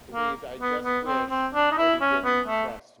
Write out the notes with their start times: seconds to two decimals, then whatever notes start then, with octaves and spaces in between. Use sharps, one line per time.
0.13 A#3
0.60 B3
0.83 B3
1.07 C4
1.30 C4
1.54 D4
1.72 D#4
1.78 E4
2.01 C#4
2.24 B3
2.48 A3